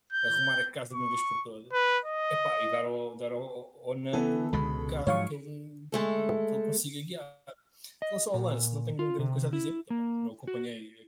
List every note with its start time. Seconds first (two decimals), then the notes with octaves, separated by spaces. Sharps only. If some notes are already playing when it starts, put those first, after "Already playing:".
0.13 G6
0.93 C#6
1.73 B4
2.05 D#5
4.13 E3 B3 A4
4.53 C#2 B2 G#3 B5
5.07 G#2 F3 F#3 C#5 F5 C#6
5.92 G#3 A3 A4
8.02 D#5
8.34 A#2
8.99 F4
9.19 C3
9.53 E4
9.90 A#3
10.48 F#4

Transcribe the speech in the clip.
arrumar a casa de uma vez por todas. Epá, e dar ao, dar ao, ao Nando um carro que ele, que ele, que ele consiga guiar. Com relação ao lance, não tenho grande coisa a dizer, porque, não, não acompanhei a